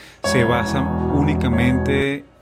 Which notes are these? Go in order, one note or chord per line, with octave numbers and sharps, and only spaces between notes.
E1 C#5
E1
E2
B2
E1
E1
E2 C#5
B2